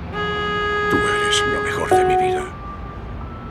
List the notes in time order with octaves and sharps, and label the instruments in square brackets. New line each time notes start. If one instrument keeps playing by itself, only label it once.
[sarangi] G#4
[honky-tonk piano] F#4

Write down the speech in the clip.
Tú eres lo mejor de mi vida.